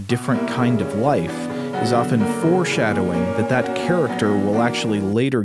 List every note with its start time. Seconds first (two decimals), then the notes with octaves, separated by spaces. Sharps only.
0.10 B2
0.33 G3 A#3 E4
0.57 C#3
0.80 G3 C#4
1.04 E3
1.27 B3 D4
1.49 C#3
1.73 F#3 B3 F#4
1.96 D3
2.20 F#3 A#3
2.42 C#3
2.67 E3 G3
2.89 A#2
3.13 A#3 C#4
3.35 A#2
3.60 A#3 C#4 F#4
3.82 A#2
4.06 F#3 B3
4.29 E3
4.53 A#3 D4 F#4
4.76 E3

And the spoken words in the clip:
different kind of life is often foreshadowing that that character will actually later